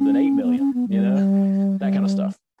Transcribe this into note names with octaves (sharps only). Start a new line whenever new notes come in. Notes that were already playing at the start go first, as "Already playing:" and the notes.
Already playing: C#4
B3
C#4
B3
G3
G3